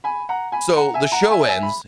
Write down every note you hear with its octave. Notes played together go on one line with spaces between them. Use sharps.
G#5 B5
F#5 A#5
G#5 B5
F#5 A#5
E5 G#5
F#5 A#5
E5 G#5
E5 G#5
B5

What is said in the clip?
So the show ends